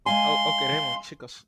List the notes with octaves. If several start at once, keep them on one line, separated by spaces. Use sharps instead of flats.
G#3 F5 G#5 C6